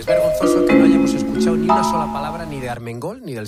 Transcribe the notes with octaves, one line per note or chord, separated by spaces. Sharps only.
C5 D#5 E5
D4 D#4 F4 B4
G#3 A3 C#4 E4 C5
A3 F#4
E5 G#5 A#5 B5 D#6 E6